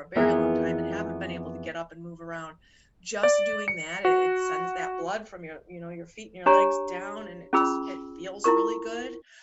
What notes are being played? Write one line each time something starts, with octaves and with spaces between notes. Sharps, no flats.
F2 E3 B3 G#4 A#4 E5
D5
C#7
F#4
D4 G4 C#5 G#5 A#5 C#6
C#4 F4 G#4 B5 E6
E4 F4 A#4 C#6